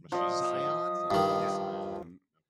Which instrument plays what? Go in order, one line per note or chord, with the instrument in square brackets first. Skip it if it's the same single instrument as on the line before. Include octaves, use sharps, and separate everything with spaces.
[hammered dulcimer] F3 D#5 [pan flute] D#6
[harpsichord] G2 D#3